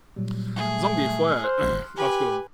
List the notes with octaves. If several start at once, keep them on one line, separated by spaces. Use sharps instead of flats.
A#2 F#3 G3
A3 G#4
C5 C6 F6 F#6
G4 B4 G#5